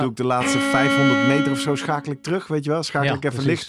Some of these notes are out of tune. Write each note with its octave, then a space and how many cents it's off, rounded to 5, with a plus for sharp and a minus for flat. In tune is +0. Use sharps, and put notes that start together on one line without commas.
A3 +0 C#4 +0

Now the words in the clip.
doe ik de laatste 500 meter of zo schakel ik terug. Weet je wel, schakel Ja, ik even precies.